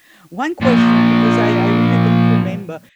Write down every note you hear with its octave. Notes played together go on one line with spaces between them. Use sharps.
A#2 F3